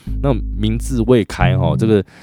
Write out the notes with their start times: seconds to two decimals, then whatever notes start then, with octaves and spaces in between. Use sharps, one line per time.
0.07 G#1
1.40 C3 F#3